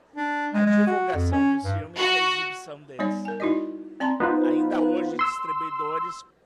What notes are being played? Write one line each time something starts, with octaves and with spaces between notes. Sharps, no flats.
D4
G#3
G#3
F#4
F2
C#4
G2
F#4
G3 B3 D#4 C#5 D5
A#4 G#5
D#4 E4 F#4 D5 D#5
C4 D5 A5 A#5 C6
B3 D#4 F4 B4 C5
C6 E6